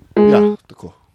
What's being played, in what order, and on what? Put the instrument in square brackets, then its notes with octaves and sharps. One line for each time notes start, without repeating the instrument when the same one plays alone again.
[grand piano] G#3